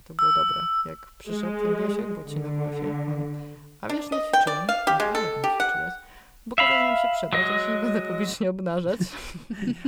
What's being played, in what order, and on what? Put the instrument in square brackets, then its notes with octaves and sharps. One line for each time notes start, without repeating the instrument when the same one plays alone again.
[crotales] E6
[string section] G#3
D3
[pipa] D4
D#5
G5
D5
F5
G4
G#3
A4
G4
F#5
[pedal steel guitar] E5 F5 B5
F#3 G#3 D#5